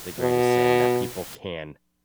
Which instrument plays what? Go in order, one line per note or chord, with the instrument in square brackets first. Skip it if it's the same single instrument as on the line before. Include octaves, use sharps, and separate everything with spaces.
[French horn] B2